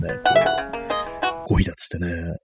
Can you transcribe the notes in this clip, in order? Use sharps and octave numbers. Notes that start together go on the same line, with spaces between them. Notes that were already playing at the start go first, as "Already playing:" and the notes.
B3
E3 F#5
E5
C#3 F#5
C#3
A#3
G#3 D#5
E3
E3 F#4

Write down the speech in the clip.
こう、コーヒだっつってね、